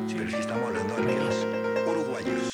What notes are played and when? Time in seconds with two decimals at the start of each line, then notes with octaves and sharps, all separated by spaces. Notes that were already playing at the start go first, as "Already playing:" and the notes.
Already playing: A2 F#3
0.33 D5
0.54 A#4
0.75 A4
0.97 A2 F#3 A#4
1.08 C5
1.20 A#4
1.30 C5
1.41 A#4
1.53 C5
1.64 A#4
1.76 C5
1.87 A#4
2.25 A#2 F#3 C4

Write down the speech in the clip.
Sí. Pero es que estamos hablando de Venía. arqueros uruguayos.